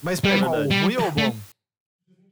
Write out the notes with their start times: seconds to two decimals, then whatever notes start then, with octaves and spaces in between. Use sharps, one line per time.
0.24 G3
0.71 G3
1.18 A3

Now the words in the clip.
Mas peraí, É qual? O ruim ou o bom?